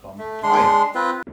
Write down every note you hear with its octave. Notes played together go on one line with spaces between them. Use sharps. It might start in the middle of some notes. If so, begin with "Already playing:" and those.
A3
G#3 D4 C6
C4 F4 B4